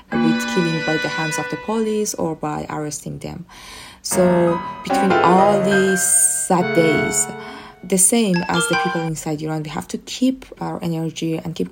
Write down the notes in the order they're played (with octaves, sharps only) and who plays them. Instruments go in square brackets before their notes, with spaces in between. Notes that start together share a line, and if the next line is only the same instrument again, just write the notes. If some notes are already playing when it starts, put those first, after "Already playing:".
[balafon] A#3 F4 [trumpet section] D4 B4
[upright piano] D#1 F#2
B5 D#6
G3 C4 C#4 F#4 G4
G#3 E4 F4 A4 B4 G5
G1 D#5
F5 G6
[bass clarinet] C#3 [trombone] A3 [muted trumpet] F#5
[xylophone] A5 G#6
A#4 D6 F6
G5 B5 C6 G6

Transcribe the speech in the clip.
with killing by the hands of the police or by arresting them. So between all these sad days the same as the people inside iran we have to keep our energy and keep